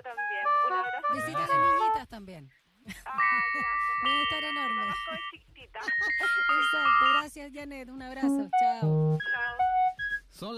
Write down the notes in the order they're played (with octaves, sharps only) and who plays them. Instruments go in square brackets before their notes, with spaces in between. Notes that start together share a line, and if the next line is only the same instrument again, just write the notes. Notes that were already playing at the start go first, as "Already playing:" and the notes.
[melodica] G#5
D5
F#4
F#5
D5
D#5
D5
C#5
A4
[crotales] D6 A#6 B6 C#7
D6 B6 F7 G7
A#6
C7
F6
D#6
G7
D6
F7
[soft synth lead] C#4
F#5
D#3
G#6
F#5
G#6